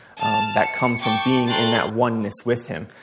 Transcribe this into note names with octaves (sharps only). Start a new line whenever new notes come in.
A5 F6
C#7
G5 A5 C#6 D6
A3 G5 A#5 C6 F#6 A6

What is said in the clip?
um, that comes from being in that oneness with him.